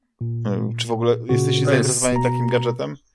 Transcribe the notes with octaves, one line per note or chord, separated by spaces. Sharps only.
A#2
A#2 C#3 F#4
B2 A#5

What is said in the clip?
Y, Czy w ogóle jesteście jest- zainteresowani takim gadżetem?